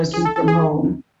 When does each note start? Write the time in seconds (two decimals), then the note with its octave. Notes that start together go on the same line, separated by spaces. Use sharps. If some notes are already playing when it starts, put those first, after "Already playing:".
0.14 G#4
0.25 A4
0.36 A4
0.48 G#4